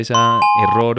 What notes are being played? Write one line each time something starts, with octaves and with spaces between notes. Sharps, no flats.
C6
G#5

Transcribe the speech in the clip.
esa error